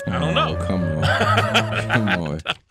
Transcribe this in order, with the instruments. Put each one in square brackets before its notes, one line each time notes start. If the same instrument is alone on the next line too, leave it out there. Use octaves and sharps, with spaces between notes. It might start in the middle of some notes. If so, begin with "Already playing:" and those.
Already playing: [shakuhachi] C#5
[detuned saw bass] F2 [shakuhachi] D5
[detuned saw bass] F#2
[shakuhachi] C#5
[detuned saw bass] G2
[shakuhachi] D#5
[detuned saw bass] G#2
[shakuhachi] D#5
[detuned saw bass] A2 [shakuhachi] E5
[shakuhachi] D#5
D#5